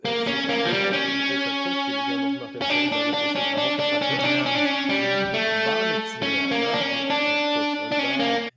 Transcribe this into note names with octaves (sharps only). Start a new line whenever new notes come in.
A#3
C#4
A#3
F3
G3
C#4
C#4
D4
D4
D4
C#4
D4
D4
C#4
C#4
D4
C#4
D4
C#4
G3
A3
C#4
A#3
D4
C#4
D4
D4
C#4
A#3